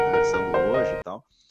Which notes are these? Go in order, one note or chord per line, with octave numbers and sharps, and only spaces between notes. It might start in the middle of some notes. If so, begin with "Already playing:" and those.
Already playing: A#4 F#5
A#4
A#4
C5
D#5